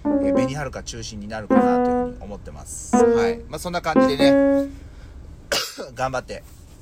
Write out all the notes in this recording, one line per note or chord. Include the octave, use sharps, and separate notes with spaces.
D4
C#4
C#4
C4
C4
B3
B3
A#3
C4
C#4